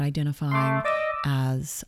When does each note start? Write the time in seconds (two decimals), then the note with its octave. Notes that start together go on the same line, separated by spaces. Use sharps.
0.51 A3 C6 D6
0.85 D5 D#5 D6 E6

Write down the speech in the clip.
identifying as